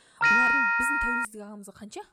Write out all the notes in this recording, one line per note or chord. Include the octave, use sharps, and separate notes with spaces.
A#5 F6 A#6 D#7